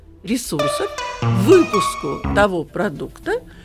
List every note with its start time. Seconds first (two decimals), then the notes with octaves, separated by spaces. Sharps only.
0.59 D5
0.98 B4
1.22 A#2
1.52 D#5
1.73 C#6
2.24 C#2